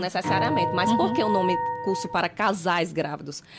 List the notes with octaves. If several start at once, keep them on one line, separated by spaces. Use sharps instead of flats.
G#2 B2 D#3 B4 A#5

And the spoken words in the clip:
necessariamente. Mas por uhum. que o nome curso para casais grávidos?